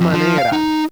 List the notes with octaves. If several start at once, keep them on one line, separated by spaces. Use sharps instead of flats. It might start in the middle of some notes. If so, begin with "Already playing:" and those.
F2
F3
F5
D#4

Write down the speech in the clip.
manera.